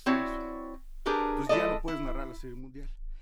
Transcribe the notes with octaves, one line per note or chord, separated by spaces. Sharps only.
C4 E4 F#4 C#5 D5
D4 G4 G#4 A#4 B4
G#3 E4 A4 D5 D#5
E4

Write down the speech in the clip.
hacer eso. Entonces ya no puedes narrar la serie mundial.